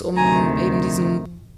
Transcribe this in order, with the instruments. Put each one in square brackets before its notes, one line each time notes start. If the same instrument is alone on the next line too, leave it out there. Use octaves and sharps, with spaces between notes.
[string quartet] D2 C3 D#3 G#5 A#5